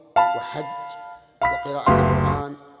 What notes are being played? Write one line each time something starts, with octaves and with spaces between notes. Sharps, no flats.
F5 A5 B5
F5 B5 B6
F#1 D2 B3 G4 F5 C6